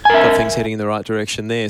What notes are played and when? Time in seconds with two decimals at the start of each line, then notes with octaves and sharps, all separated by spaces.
0.05 G#5
0.10 A#4
0.14 E5